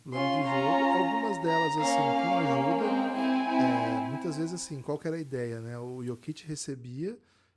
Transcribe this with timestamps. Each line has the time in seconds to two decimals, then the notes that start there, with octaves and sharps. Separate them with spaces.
0.13 C#4 F4 C6
0.47 C#4 F4 A#5
1.48 A#5
1.80 A#3 C#4 F5
2.14 A#3 C#4
2.80 G#3 C4 G5
3.14 C4 E4 G#5
3.48 C4 E4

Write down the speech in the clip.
Plano de jogo. Algumas delas, assim, com ajuda. É, muitas vezes, assim, qual que era a ideia, né? O Jokic recebia